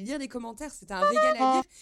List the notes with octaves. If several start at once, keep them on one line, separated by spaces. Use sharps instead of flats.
D5
D#5
C4